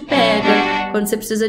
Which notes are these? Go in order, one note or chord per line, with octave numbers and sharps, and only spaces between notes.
B2 F#3 C#4 E4
B2 G3 D4 F#4